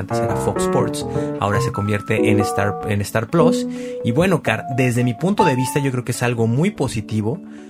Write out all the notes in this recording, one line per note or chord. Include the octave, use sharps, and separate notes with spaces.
A#2
C2
F#3
D3
E1
D3
C3 A#4 C6
E6
A3 D#4 F#4 B4
A#4 F#5 D6
B3
F5
A5